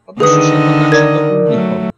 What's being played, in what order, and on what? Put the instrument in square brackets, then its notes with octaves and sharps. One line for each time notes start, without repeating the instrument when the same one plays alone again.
[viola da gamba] D3 D#3 D#5 [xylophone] G#4 B4 D#6
[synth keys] A#4 D5 [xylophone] G#6
[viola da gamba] F#3 A3